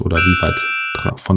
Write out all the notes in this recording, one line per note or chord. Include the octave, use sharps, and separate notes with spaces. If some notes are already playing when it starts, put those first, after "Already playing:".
E6 F#6 G6 D7 E7 F7